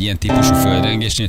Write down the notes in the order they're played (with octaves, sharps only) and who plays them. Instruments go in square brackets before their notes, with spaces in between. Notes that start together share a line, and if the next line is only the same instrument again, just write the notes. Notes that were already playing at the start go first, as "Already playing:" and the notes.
[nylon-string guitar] E2 C3 D4 D#5 A5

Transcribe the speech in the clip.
ilyen típusú földrengésnél